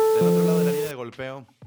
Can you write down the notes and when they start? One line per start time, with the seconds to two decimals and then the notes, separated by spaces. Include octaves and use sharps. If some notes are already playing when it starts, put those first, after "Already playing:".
Already playing: A4
0.21 F3